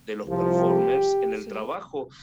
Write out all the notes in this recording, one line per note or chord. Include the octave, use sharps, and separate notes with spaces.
C2 C3 F3
G4